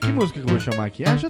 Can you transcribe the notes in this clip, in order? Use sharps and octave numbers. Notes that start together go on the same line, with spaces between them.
A2 F6
B5
G#2 F3
F#6
C#5
D3 D5 D#6 A6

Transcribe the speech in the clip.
que música que eu vou chamar aqui? Ah, já